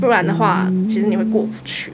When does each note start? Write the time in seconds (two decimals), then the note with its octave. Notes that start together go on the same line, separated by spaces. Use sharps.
0.21 E3
0.53 F#3
0.86 A3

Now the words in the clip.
不然的话，其实你会过不去。